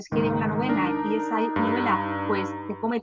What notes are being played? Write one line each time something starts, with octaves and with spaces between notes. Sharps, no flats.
C#2 G#2 D#3 D#4
D4 A#4
G2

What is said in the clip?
es en la novena y esa novela pues te come